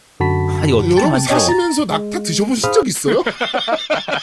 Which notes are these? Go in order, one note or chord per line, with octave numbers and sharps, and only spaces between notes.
F#2 D3 F#4 A5 B5 B6
G5 A5 A6
C#5 D#5 G5 G#5 C#6 D#6
A#5 A6
G#3
G#4 C5 F5 B5 D#6 F6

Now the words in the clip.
아니 어떻게 여러분 만져? 사시면서 낙타 드셔보신 적 있어요?